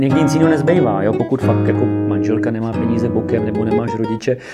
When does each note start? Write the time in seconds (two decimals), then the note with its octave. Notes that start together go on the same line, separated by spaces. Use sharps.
0.10 F#2 D#3 A#3 C#4 D#4
0.43 E4
0.67 E4
0.76 F#4
1.13 F#4
1.20 E4
1.41 G#2 F#3 A#3 D#4 F#4
1.67 F#4
1.75 G#4
2.73 F#2 E3 B3 D#4
3.29 F#4
3.38 G#4
3.55 G#4
3.71 G#4
3.88 A#4
4.04 A#4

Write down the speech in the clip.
někdy nic jiného nezbývá, jo? pokud fakt jako manželka nemá peníze bokem nebo nemáš rodiče.